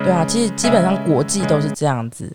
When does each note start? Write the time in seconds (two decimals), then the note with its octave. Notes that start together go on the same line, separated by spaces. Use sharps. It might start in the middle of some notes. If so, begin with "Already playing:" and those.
Already playing: C#3 G#3
0.64 C#3 G#3 E5 G#5
1.40 C#3 G#3